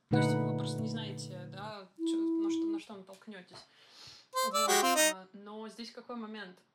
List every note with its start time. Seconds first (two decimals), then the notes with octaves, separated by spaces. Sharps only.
0.11 A#2 D3 A3 D#4 B4 F#5
1.99 E4
4.35 C5
4.54 D5 E6
4.68 G#3 F#4 G4
4.82 C4 F4
4.96 D#4 D#5